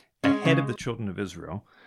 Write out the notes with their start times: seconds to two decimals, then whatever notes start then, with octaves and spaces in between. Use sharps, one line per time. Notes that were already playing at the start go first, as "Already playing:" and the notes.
0.24 G#3 C#4
0.45 C#3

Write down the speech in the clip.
ahead of the children of Israel